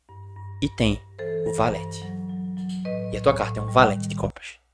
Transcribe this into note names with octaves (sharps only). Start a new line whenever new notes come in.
G2
G2
G2
G2
E3 A4 C5
G2
G2
F#3
F#3
F#3
A2 B4 D#5
A2
A2
G3
D#3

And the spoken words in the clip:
E tem o valete. E a tua carta é um valete de copas.